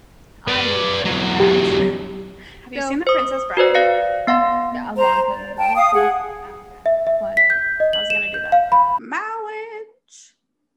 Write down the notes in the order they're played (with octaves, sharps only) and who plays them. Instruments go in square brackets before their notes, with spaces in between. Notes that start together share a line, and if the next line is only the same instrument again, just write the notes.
[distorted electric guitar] B4 D5
E2 F#3
[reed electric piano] G4
[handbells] C5 D#6
F#4 B4 C5 D5
D5 F5 A#6 C#7
B3 F5 F#5 C6
[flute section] C5 A#5
D5
G5 A5
F5 D#6
G#4 F#5
[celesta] E5
E5
B6
G6
D#5
F#7
E7
G6
F5
B5